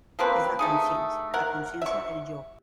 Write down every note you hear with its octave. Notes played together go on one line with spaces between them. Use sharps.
F3 A#3 C4 B4
A3 D#4 G#4
A#4 F#5
E5 C#6